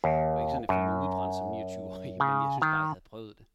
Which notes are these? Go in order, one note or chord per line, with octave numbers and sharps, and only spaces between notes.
D#2
F#2
C#3
D#3